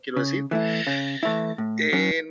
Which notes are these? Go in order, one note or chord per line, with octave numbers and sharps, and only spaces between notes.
C#3
E3 A3 E4
C#3
E3 A3 E4
A2
F#3 C#4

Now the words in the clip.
quiero decir. En